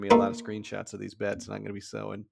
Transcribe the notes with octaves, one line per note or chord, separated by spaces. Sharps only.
A3 A#3 D#4 F4 A4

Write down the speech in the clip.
me a lot of screenshots of these bets, and I'm going to be so and